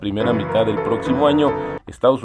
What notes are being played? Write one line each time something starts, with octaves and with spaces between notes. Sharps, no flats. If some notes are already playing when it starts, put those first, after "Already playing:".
F#1 F#2 C#3 E3 B4
A#4
A4
F#1 F2 D3 B4
A#4
A4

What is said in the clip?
primera mitad del próximo año. Estados